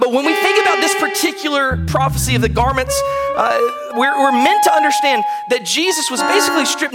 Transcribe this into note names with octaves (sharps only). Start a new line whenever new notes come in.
G4 G#4
E2
D3
C2
B2
D2
C#2
C#5
D5
G#5
A#5
C#4 D4 F4 F6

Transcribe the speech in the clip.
but when we think about this particular prophecy of the garments, uh, we're, we're meant to understand that Jesus was basically stripped